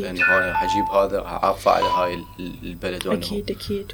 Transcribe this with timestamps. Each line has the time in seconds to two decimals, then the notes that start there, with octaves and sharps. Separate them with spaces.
0.19 F6 F#6 A6 D#7 E7
0.55 A5
1.82 B5